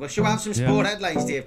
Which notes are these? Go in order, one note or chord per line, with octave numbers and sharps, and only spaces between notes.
C3 F3 A3
D#3 G#3 C4 E4
D3 F#3 B3